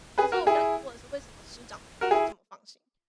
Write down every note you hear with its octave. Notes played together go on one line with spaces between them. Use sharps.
G#4 B4
F#4 A#4
E4 G#4
F#4 A#4
E4 G#4